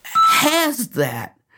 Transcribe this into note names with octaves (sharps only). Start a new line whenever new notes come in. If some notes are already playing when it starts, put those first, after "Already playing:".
E6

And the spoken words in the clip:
has that,